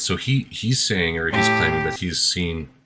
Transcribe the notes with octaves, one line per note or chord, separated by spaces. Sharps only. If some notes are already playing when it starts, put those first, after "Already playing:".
A2 G4